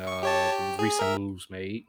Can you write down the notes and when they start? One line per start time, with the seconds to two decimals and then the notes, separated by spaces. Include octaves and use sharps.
0.07 C#6
0.23 G4 C#5 A5
0.53 G4
0.79 G#4
0.99 A#4 E5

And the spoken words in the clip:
uh, the recent moves made.